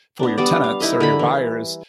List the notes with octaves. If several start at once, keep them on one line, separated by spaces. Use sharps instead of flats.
B3 D4
G3 B3 D5
F5
D#4 E4 B4 D#5
D3 A#4 B5
E3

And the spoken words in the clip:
for your tenants or your buyers.